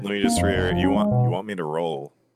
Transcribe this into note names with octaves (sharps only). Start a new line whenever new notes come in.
A#3
F2
F1
F3
C#4
G#3
B2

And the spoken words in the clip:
let me just reiterate. You want you want me to roll?